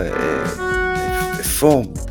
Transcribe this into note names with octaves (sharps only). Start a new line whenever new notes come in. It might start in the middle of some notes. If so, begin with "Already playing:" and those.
F#3 B3 C4 D4 E4 F4
F#4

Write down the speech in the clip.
est, est fort